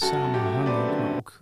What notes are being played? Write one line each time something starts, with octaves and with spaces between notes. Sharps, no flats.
F#2 F#4 A4
F#2
G4
A3
C4 B4 D5
D3